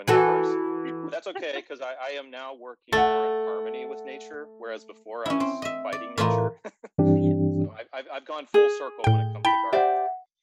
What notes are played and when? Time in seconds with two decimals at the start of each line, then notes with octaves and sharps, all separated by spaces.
0.08 E3 F#4 A4
2.92 A3 F#5 A6
5.26 C#4 E4
5.40 C4
5.62 D#5 E5
5.92 D5
6.17 A2 E3 E4 F4 A#4 D#5
6.98 G2 E3 C4 D4 G4
8.54 G#4
9.04 A2 G5
9.45 E4 G5 B5 B6
9.72 G4 C5 D5 E5 F#5